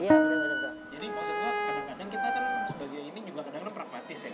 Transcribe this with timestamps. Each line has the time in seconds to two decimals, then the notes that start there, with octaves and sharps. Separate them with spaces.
0.10 D#4 F#6
1.02 G#4
2.13 G5